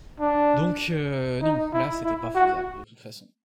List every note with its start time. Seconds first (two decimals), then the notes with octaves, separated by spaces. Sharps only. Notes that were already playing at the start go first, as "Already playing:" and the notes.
0.20 D4
1.42 D#4
1.73 E4
2.04 E4
2.35 F#4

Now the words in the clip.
Donc euh, non, là c'était pas faisable, de toute façon.